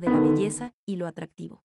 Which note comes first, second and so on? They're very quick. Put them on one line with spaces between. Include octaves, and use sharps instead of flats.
B3 D#3 D3